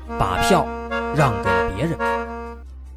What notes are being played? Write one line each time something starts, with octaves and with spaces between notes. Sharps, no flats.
A#3
A#3 F5 G#5
A#3
A#3 C#5 F5
A#3 C5 D#5
A#3 A#4 C#5
A#3
A#3 A#4 C#5
A#3